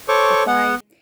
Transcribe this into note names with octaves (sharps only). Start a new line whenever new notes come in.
A4 C5 C#5 C#6 D6
B3 F#5